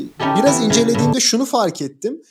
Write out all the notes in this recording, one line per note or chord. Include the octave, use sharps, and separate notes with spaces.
C#4 D#4 E4 G4 A4
E3 B3 E4
C#3 E3 A#3
A2 D3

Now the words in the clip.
biraz incelediğimde şunu fark ettim.